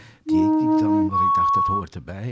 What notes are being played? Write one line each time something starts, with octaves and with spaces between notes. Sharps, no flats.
D#4
C#6